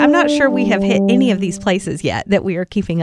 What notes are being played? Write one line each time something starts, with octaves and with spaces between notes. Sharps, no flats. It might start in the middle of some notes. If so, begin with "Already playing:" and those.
Already playing: D4
G3